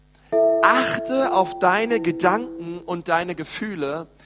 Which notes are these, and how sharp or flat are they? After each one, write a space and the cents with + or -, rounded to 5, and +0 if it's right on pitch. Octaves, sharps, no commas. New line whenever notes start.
E4 +30 A4 +0 E5 +0
F4 +0 G5 -15
E4 +0 B4 +35